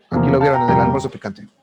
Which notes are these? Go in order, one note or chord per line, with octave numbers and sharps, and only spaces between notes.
E2 C3 F3 A#3
F5 A5
G5 A#5
F2 C3 G3 A#3 G5 A#5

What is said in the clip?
Aquí lo vieron en el almuerzo picante.